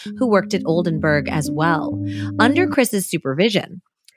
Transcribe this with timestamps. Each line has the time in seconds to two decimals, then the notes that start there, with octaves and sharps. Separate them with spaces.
0.06 G#3
0.28 G#3
0.52 C4
0.76 G#3
0.99 F2
1.22 C4
1.45 D4
1.68 D4
1.92 G#2
2.15 G#2
2.39 D4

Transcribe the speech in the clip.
who worked at Oldenburg as well, under mm. Chris's supervision.